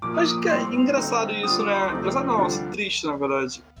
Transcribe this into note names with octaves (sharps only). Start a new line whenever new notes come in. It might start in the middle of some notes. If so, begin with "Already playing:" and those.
A#2 F3 A#3 D6
D#6
D#6
D6
A2 G3 C4 C6
D3 G3 C4 D#4
D3 G3 D4 F4 D#6
D6
C6
C3 F3 A3 C4 D#4
D3 G3 D4 F4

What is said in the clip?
Mas que é engraçado isso, né? Engraçado não, assim, triste, na verdade.